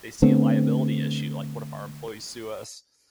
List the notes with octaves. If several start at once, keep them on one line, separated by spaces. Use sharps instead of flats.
D3 A3 B3 C4